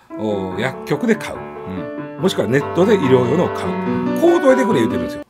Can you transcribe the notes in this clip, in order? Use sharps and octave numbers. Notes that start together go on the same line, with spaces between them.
E4
F#3
D2
A3
D4
D3
D2
A3
D4
D3
G2
A3
G2
F#3
G2
A3
G2
F#3
B2
D4
F#4
G3
B2
D4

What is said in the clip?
お薬局で買う。うんもしくはネットで医療用のを買う、こうといてくれ言ってるんですよ。